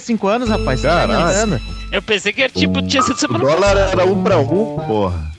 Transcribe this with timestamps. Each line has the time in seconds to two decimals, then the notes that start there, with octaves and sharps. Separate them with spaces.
0.46 G1 A3 E6
2.55 F#2
2.99 D6
3.67 F#1
3.93 A2
4.14 F#3
4.31 A#2
4.48 D3
4.77 D#3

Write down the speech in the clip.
cinco anos, rapaz. Você tá Caralho. inventando. Eu pensei que era tipo, tinha sido O semana dólar passada. era um pra um, porra.